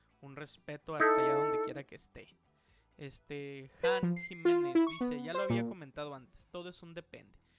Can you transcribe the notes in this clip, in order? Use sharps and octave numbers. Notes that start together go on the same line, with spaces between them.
D#4 E4 A4
B4
F3
C7
F4
E4
C#6
B3
C5
A#2